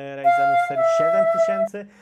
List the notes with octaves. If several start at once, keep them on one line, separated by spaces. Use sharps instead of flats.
F5
E5